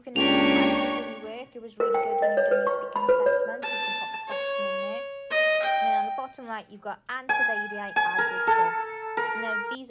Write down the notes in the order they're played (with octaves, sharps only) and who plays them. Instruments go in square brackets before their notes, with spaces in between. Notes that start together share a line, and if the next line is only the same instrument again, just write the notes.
[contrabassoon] C#2 [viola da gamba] A#3 D4 C#5 [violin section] G4 C#6 [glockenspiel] F7
[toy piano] A#4
G5
D#5
C#5
B4
C#6
B5
B4
C#5
[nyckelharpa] A5
C#5
D#5
G5
[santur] G#5
G#5
A#4
A4
A#4